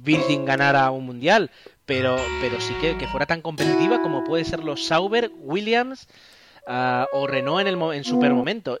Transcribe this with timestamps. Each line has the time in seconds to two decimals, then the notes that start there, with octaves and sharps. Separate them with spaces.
0.13 E4 C5 C#5
1.93 G#2 F6 A#6
2.18 D2 D#4 F#4 A#5 B5 D7 E7
2.49 A2 F#3
2.74 A1
3.00 G3 A#5 F#7
3.58 E4 F#4 G#5
6.65 C#5
8.06 B3 F4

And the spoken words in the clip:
Virgin ganara un mundial, pero, pero sí que, que fuera tan competitiva como puede ser los Sauber, Williams. Ah, o Renault en, el, en super momento.